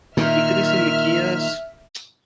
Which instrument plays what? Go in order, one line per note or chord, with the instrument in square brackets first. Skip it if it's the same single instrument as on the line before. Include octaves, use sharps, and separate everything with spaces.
[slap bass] A#2 D#3 [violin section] E5 F6